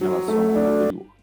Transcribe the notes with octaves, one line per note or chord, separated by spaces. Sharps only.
F#3
A3
D4